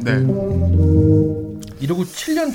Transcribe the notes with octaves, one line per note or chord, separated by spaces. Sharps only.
C3
G3
F2
D#3
G#2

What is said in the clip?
네. 이러고 7년